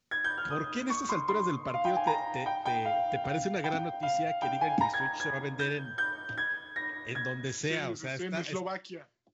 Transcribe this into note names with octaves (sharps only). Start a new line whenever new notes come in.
G#6
G6
F6
D#6
C#6
C6
C6
F5
G5
G#5
A#5
G5
G5
F5
F5
G5
F5
G5
G#5
A#5
G#6
G#6
G6
G6
G#6
A#6
G#6